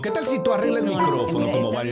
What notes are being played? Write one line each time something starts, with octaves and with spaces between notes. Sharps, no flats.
A4
C5
C5
D4
D4
F4 B5
B4
D4
C5